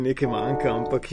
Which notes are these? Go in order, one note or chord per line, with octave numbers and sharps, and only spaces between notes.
D4 D#4 F#4 A4